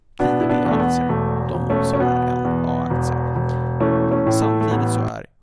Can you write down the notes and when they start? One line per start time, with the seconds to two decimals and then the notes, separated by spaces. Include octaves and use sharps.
0.19 B2 B3 D4
0.40 E4
0.49 B3 D4
0.65 E2
0.71 A3
0.80 B3
1.09 E1 A3
1.54 E1
1.70 A3 C#4
1.93 C#4
1.99 B2 B3
2.45 E2
2.90 E1
3.36 E1
3.80 E3 A3 C#4
4.11 A3 C#4
4.27 A2
4.42 A3
4.61 A3
4.71 A1 B3